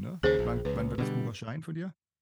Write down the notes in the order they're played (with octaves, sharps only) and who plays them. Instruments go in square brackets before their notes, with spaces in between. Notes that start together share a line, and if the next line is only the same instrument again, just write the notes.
[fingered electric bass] D#2 C#3 [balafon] G#4 C5
[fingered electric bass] A#1
[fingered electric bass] C#2 [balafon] B4
[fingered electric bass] B2 D3 G3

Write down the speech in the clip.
Ne? Wann, wann wird das Buch erscheinen von dir?